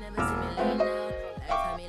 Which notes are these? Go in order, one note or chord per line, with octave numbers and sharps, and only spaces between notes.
E1 A#3 D6 E6 F6
G#3 A3 C4 F4 B4 F#5
F#4 C5 D#5
E5 F5 G5 C#6 D6